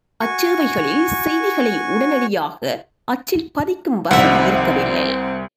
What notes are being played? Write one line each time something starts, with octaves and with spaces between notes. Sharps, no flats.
F#4 G#5 C#6
C2 D#3 F3 G3 C4 E5 F#5